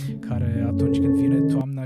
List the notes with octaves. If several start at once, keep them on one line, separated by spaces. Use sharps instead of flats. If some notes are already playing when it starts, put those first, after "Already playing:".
Already playing: C#3
A3
F#2
C#4
C#3 A4
C#4 A4
D#3